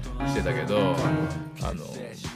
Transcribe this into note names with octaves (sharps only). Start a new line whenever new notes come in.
C#3
B2
C#3
E3
D#3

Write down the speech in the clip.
してたけど、あの